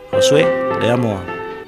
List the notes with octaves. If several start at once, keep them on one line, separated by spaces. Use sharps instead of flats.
C4
G4
A4
A4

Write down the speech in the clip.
Josué, le damos,